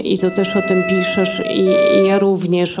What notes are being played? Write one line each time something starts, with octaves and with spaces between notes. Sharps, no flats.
E5
D5